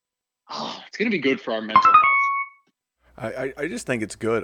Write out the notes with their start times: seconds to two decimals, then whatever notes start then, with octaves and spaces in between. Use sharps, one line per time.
1.76 C6
1.85 E6
1.94 D#6
2.04 C#6